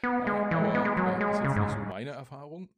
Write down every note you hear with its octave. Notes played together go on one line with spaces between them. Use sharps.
B3
G#3
E3
G#3
B3
G#3
F#3
G#3
C#3
G#2